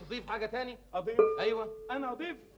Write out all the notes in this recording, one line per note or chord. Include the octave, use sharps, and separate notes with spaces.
A4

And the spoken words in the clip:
تضيف حاجة تاني؟ أضيف؟ أيوه. أنا أضيف؟